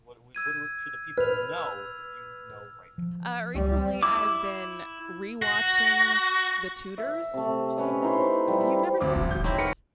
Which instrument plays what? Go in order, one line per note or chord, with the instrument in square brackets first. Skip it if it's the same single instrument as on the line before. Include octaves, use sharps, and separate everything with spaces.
[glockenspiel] E6 G#6 D#7
[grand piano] B4 [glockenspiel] F6 F7
[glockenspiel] E6
[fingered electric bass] F3
[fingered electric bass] C#2 [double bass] G3
[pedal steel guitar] E4 D6
[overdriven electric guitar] F#4
[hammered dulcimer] E5
C3 A3
C#4 B4 C#5 D#5
D#4 E4 B4 C5
F3 G3 E4
[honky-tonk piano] D2 C4 D6
[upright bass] D#1 F3
[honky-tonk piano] G6
[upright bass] E2 [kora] C4 D#4 E4 [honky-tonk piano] C#5
[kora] F#4 A#4 B4 [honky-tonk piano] C#7